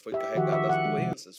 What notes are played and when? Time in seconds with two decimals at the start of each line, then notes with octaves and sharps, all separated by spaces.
0.12 G4 E5
0.35 D#3 F3 F#4 G4 E5 F#5
0.52 E5
0.69 F#5
0.85 G#3
0.98 C3 F3